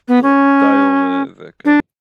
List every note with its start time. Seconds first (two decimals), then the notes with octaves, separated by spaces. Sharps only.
0.08 B3
0.23 C#4
1.65 D4